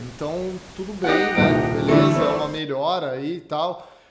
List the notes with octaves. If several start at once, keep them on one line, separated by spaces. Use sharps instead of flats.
D#4 G4 F#5
D#1 C2 D7
D3 E3 G3 A3
C4 C5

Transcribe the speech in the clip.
Então, tudo bem, né? Beleza, é uma melhora aí e tal.